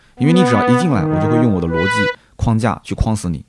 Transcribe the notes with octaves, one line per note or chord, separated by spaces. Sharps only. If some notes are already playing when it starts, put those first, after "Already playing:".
B3
D#3
B4